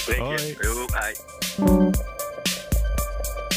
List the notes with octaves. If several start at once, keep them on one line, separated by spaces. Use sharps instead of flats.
F#3 G3 D4